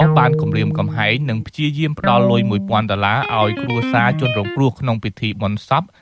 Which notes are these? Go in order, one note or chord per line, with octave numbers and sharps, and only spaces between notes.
D#3
G3
G#4
F4
C#4
A#4
C4
G3
D#3
D#5
F4